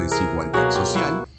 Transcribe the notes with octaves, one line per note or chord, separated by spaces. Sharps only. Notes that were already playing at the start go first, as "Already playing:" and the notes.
Already playing: C3 E3
G#4 A#4
B2 F#3 A#3 F#4 G#4
F4 G4
E4 F#4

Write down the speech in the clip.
desigualdad social,